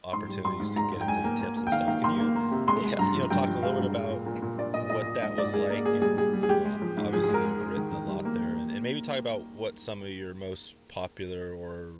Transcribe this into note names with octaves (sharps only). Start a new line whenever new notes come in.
G#2 C6
G3
G3 C6
G#2
G#2 A#5
G#2
G5
G#2 G#5
A#3
A#3
A#3
G5
D#3 F5
D#3 F5
A#3 C6
A#3
A#3
C3
G#3 C6
G#3
G2 A#5
F3
G2 G5
F3
G#3 F5
G2
G#3
A#2
A#2
A#2
A#2 D5
A#2 D#5
A#2 D#5
A#2
G#2 D#5
G#2 D5
G#2 G#4
A#3
A#3 G#4
G3 G#4
G3 G#4
G3
G#4
G#3 G4
G#3
F3
G#2
F3 G#4
G#4
G#3 A#4
G#3
G#3
D#3
D#3
G3
A#3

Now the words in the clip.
opportunities to get into the tips and stuff. Can you, yeah. you know, talk a little bit about what that was like? And you know obviously you've written a lot there. And, and maybe talk about what some of your most popular or